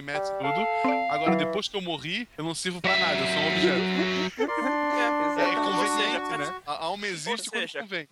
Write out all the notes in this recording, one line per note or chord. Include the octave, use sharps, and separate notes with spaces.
G3
A4 F5
C4 D5
E3 F#3 E4
F#3 E5
A#4 D5 C6
D4
F#4 C#6